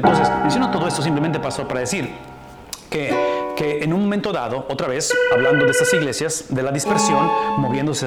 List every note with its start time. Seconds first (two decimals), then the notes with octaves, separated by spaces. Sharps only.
0.03 C2 F#5 G#5
3.10 D4 F#4 B4
5.10 B4
6.86 G#3 A4 C#5 G#5 A5